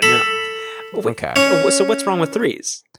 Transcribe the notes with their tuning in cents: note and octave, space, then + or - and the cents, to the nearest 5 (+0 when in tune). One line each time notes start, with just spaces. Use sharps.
A4 +10 B5 +0
C#4 +0 C#5 +0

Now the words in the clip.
it now. Wait, okay. So, what's wrong with threes?